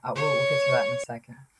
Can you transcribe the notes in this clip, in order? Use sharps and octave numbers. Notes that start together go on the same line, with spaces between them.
C#5